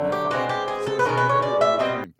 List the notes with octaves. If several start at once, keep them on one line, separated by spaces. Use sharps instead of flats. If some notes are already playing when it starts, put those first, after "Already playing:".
Already playing: D3 F#3 A3
G4
B2 G#3 C4 F#4
G4
G#4
A4
B4
B2 G#3 C#4 A#4
B4
C#5
D5
E5
B2 G3 C4 D#5